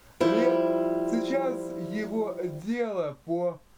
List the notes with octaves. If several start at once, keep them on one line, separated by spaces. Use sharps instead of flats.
F3 G3 E4 C5